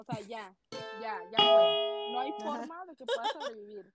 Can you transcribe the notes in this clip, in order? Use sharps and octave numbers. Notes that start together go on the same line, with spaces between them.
A4 C5 A5
A#3 G#4 E5